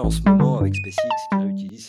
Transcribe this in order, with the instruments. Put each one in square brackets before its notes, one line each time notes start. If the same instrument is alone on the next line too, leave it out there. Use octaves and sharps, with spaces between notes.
[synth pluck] A1
G3
D3
G2
D#7
D#5
A5
G3